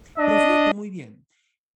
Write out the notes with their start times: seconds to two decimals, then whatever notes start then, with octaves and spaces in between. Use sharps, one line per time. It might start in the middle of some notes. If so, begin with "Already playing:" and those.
0.18 D4 D#5